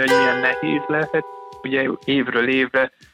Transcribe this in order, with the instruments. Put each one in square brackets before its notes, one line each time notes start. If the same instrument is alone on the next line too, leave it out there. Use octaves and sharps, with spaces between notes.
[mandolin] G4 G#4 B4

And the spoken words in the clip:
hogy milyen nehéz lehet, ugye évről évre